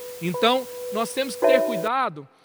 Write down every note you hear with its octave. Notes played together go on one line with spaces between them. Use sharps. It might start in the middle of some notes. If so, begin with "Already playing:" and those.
Already playing: B4
B4
D#4 F#4 B4 C#5 E5 A5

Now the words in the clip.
Então, nós temos que ter cuidado